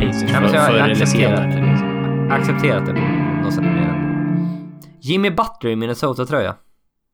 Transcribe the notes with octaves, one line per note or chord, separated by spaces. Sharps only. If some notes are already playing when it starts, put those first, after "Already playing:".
Already playing: A2 C#4 G4
C#3 G3 C#4
C#3 G3 C#4
C#3 G3 A#3
C#3 G3 A#3
D3 F3 A3 E4
D3 F3 A3 E4